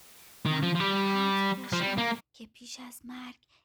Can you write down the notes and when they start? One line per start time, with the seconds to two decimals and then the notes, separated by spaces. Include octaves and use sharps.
0.46 D#3
0.63 F3
0.75 F3
0.80 G3
1.73 F3
1.80 G3
1.98 A#3